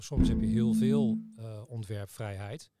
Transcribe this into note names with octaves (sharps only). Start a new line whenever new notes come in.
E3 A3